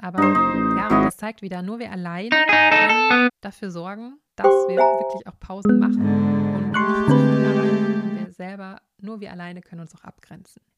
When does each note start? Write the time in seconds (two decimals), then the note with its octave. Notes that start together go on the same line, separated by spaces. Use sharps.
0.18 G2 D#4 C5
0.35 F#1 D#4
0.53 A1
0.90 G#1 F#3 E4 D#5
2.32 D#4
2.49 D#4 G#4
2.72 D#4 A4
2.89 A4
3.11 B3
4.44 G4 C5 G5 C6 D6
4.77 C5 E5 G#5 A#5
5.65 G#3 B3
6.00 G#2 D3
6.74 G#3 A3 G4 C6 C#6 F#6
7.08 D3 C4 B4